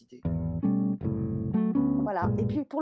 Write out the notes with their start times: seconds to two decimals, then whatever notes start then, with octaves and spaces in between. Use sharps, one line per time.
0.25 G#1 E2
0.63 B2 G3 A3 C#4
1.01 F#1 C2 A2
1.54 F#3 A3
1.75 D2 B3 C#4
2.22 B1 G2 A#2 G#3